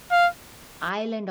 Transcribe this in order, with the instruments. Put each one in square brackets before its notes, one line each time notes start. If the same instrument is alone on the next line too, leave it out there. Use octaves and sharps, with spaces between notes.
[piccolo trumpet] F5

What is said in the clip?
Island